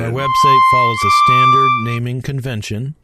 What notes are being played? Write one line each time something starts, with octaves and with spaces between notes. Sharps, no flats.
C6
D6